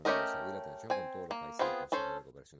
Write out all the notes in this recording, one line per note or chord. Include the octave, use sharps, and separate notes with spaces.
A3 C#4 G4 A#4 D#5
C4 G#5
A#3
B3 C4 F4 G#4
C#4 A4 C5